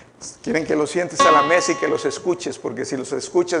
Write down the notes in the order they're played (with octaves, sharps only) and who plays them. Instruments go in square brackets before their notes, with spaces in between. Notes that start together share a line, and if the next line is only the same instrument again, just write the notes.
[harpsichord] C#4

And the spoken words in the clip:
Quieren que los sientes a la mesa y que los escuches, porque si los escuchas,